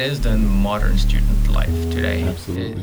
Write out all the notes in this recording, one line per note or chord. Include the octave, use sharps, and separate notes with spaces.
D#1
D1
E2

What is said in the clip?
is the modern student life today. Absolutely.